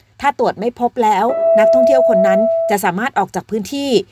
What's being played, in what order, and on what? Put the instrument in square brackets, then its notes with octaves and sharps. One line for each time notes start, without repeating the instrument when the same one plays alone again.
[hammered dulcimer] E5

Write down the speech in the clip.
ถ้าตรวจไม่พบแล้วนักท่องเที่ยวคนนั้นจะสามารถออกจากพื้นที่